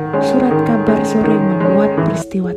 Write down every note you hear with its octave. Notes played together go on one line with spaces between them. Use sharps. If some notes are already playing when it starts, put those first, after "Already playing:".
Already playing: D#3
G#3 C#4
D#3
G#3 C#4
D#3
G#3 C#4
E3